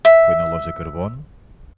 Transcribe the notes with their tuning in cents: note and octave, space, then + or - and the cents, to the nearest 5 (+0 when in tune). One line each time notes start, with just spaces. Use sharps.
E5 -5